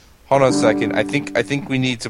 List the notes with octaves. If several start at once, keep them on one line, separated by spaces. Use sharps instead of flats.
D3 G3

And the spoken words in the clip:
Hold on a second. I think I think we need to